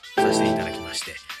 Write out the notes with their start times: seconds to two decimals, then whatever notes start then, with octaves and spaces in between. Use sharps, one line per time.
0.17 B1 A2 E3 A3 E4 G4